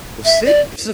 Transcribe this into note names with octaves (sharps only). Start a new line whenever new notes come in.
E5
D5